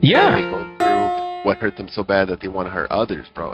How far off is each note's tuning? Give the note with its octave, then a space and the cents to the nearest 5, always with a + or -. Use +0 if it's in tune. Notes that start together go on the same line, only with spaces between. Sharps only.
F3 +0 A#4 -10
F4 +35 E5 -30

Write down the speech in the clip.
Yeah. Why they going through what hurt them so bad that they want to hurt others, bro.